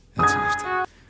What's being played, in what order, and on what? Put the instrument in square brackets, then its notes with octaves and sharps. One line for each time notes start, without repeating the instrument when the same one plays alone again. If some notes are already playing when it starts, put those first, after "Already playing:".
[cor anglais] G#4 [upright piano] D#6 G#6
[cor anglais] F#4